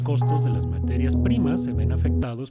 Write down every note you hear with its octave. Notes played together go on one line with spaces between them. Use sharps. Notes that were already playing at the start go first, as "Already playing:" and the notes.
Already playing: B2
G#4
E2
B3
B2
G#4
E2
B3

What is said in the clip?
costos de las materias primas se ven afectados